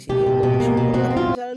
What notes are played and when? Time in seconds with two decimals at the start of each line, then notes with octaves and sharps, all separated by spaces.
0.09 B2 G4
0.26 B2
0.43 B2
0.60 A#3
0.77 B2
0.94 C4 F#4
1.10 C4
1.17 F4